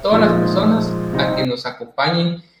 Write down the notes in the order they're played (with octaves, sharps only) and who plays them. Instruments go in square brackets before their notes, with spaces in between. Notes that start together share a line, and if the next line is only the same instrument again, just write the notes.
[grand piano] A#2 F3 G#3 D#4
C3 G3 C4 D#4